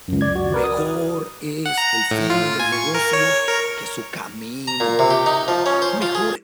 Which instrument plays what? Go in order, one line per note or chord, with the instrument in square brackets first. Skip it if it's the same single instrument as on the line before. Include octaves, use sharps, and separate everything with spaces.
[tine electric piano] C#2 F#2
D5 G#6
F#4
A#4 B4 D5
D#6
[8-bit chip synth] F#5
A#5
A2
F4
G#5
C#6
A#4
C#5
A#4
[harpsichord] A#5
A#2
C3
G4
D#4
F3
C#4
C5
F4
G#4